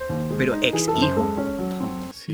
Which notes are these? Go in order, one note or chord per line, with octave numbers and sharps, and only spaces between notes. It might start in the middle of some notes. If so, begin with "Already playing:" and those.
Already playing: C5
D#2
G#3
D#4
E3 G#4
A4
F#2
C5
G#3 A4
C#4
F#3
C4